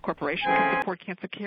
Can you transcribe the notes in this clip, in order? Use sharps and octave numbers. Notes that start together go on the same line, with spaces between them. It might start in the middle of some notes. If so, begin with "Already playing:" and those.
C#3 E3 A3 C4 G#5